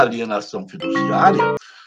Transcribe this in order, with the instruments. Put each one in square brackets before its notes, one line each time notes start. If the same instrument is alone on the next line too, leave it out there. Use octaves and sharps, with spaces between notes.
[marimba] C#4 E4 C5
[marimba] C#3 G3 [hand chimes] C#6
[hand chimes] A4
[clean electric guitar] A#4 [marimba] B4 D5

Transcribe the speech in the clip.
alienação fiduciária,